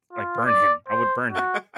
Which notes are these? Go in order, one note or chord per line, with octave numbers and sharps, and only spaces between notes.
F4
D5
C5
F#4